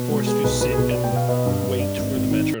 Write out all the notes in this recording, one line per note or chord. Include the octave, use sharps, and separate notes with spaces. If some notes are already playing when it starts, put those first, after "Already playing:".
Already playing: B2 B4
G#3
B3 G#4
B1 B4
B2 B4
G#4
B2 B4
B3 D5
G5
B2 F5
B3 D#5
G2
G2
G2 D5
G#1
G#1
D#3